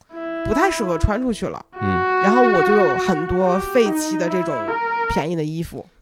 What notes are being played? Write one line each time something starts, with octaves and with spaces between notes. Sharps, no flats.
E4
F#4
G4
D#4
E4
A#4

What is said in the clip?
不太适合穿出去了。嗯，然后我就有很多废弃的这种便宜的衣服，